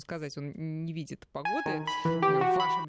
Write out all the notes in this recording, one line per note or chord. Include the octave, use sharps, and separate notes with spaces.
G#5
D#3
B5
E3
G4
F#4
B5